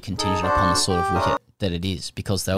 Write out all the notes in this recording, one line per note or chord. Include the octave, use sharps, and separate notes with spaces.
D#4 G#4 A4
D4 F#4 A4 C5 D5
G4 G5
A3 C#4 D4 F4 A#4 D#6